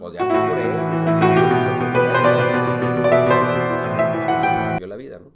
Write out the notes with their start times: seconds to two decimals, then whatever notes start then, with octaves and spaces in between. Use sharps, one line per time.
0.20 A2 F#4
0.30 E4
0.34 A2 F#4
0.49 A2
0.64 A2
0.78 E3
0.92 E3
1.07 A2 E4
1.21 A2 F#4
1.36 B2 G4
1.51 B2
1.66 B2
1.80 B2
1.94 B2 B4
2.10 B2 C5
2.24 B2 D5
2.38 B2
2.54 B2
2.67 B2
2.82 B2
2.97 B2
3.04 D5
3.11 B2 E5
3.26 B2 C5
3.41 B2
3.55 B2
3.70 E3
3.84 A2
3.99 A2 E5
4.13 E3
4.28 E3 F#5
4.43 A2 G5
4.58 A2